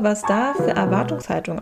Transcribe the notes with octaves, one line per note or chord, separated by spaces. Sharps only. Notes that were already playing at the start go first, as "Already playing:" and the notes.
G#5 A5 C#6 G#6
E3 F4 F#4
B2 G#3